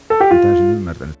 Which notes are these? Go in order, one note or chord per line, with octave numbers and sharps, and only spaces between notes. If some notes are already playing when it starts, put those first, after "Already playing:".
A4
G4
F4